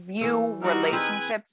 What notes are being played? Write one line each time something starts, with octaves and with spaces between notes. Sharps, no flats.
E3 A3
G3 D#4 F#4 E6 F6
C4 G#4 B4 G#5